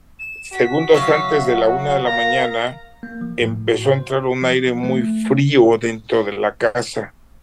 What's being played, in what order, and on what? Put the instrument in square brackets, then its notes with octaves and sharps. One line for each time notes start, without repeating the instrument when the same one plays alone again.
[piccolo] E7
[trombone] F#4 [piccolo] B6
[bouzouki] F#3 E5 F5
[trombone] A#4 [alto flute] F5 [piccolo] A#5
[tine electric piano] A#3
F3
A2
F#4
C5
F3
A3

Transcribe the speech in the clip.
segundos antes de la una de la mañana, empezó a entrar un aire muy frío dentro de la casa,